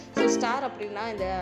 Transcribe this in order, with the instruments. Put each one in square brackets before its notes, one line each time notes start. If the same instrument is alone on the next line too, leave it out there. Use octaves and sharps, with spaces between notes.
[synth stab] A3 C#4 E4 G4 A#4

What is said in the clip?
ஸோ ஸ்டார் அப்படின்னா இந்த